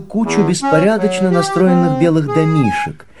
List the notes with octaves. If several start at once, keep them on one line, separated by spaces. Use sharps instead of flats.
E2
C#4
F#3
G4
C4
G#4
G#5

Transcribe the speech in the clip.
кучу беспорядочно настроенных белых домишек,